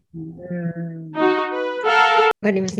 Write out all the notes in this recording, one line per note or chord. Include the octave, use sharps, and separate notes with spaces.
D#4 F#4
B4
A4 A#4 F5 F#5